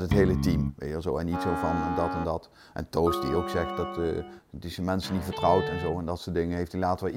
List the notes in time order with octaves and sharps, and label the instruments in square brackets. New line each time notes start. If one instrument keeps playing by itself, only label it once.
[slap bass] C#2
[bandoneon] F#2 C#4
[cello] G3 F#5 [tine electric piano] F4 [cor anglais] C#5 [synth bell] D#6
[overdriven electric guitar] C2
[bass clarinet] D3 [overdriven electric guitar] A4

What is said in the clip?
het hele team. Weet je, zo. En niet zo van dat en dat. En Toast die ook zegt dat uh, die zijn mensen niet vertrouwt en zo en dat soort dingen, heeft hij later wel